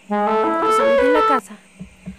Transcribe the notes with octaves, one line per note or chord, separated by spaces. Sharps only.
G#3
A3
E4
A4
C#5
B4
A4